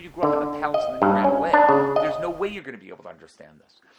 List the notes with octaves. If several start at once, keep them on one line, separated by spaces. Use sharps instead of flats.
D3
D#5
G2
C#4
D4
C#3
D#5